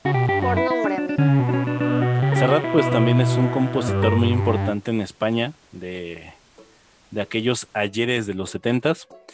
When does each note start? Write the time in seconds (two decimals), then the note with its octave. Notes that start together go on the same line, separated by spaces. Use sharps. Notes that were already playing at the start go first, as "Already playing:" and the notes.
0.05 C#3 F#4
0.14 B2 G4
0.29 G2 G4
0.42 F#2 F#4
0.57 E4
0.70 E4
0.84 D4
0.98 D4
1.09 D4
1.18 D3 C#4
1.29 C#3
1.39 B2
1.49 D4
1.53 C#4
1.67 D4
1.80 D4
2.02 F#4
2.22 C#3 G4
2.32 A#4
2.36 G4
2.50 F#4
2.64 B2 E4
2.78 E4
2.92 E4
3.88 G2 G4
4.02 A#4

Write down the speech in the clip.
Por nombre, amigo. Serrat, pues también es un compositor muy importante en España, de, de aquellos ayeres de los setentas,